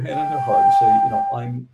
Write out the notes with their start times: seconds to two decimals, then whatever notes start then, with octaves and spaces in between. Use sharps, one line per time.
0.11 G5